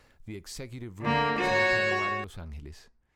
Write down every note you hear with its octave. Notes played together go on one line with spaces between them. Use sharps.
D3 A#3
F#4 C#5